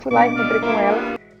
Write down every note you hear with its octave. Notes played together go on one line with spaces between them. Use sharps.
B2 A#3 D4 D6
D5 D#5 F6
E3 A#3 E4 F4
G3 B3 F4